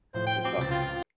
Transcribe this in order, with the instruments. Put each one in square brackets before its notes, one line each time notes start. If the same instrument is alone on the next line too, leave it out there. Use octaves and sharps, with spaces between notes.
[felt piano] A2 F3 [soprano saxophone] C5
[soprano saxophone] G5
[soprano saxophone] C4 [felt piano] F#4 G5 D6
[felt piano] C#2 A6
[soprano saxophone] F4